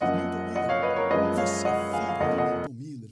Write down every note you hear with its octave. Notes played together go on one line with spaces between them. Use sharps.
F#2 F3 A#3 D#5 F#5
D#5 F#5
C#5 F5
B4 D#5
A#4 C#5
F#2 F3 G#3 B4 D#5
C#5 F5
D#5 F#5
F5 G#5
F5
F2 F3 A#3 D#5 F#5
D#5 F#5